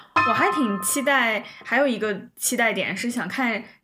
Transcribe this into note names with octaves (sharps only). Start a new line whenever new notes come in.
C6 D#6 E6 A6 D#7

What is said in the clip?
我还挺期待，还有一个期待点是想看